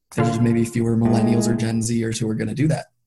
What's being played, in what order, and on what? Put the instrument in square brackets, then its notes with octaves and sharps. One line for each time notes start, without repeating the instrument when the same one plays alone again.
[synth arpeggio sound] D3 F4
[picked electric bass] A2 [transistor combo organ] G#3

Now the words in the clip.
There's just maybe fewer millennials or gen zers who are going to do that.